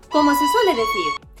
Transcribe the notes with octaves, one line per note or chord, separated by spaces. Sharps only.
B5
C#6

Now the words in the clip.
Como se suele decir,